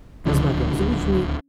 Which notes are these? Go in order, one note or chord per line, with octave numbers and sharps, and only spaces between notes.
D1 C#2 D3 F3